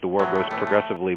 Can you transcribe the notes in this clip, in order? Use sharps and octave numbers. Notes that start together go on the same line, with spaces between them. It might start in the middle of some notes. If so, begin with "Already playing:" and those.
A2 E3 F#3
A3
A2 E3 A3
A3